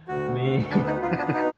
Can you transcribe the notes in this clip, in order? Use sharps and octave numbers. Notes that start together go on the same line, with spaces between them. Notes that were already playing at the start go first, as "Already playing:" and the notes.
D2 F#4
D2
B3 D4
D#4
B3 F4
D4
B2 D#4